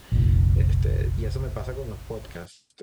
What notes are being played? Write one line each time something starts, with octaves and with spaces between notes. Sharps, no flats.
F1 A#1